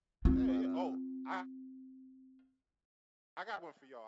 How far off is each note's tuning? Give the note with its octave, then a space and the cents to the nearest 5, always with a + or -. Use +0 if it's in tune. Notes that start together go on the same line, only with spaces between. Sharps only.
C4 +0 F4 +15